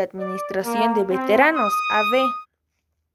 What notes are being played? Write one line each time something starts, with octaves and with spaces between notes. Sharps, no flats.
D5
A#3
C4
D#6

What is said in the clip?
administración de veteranos, AV.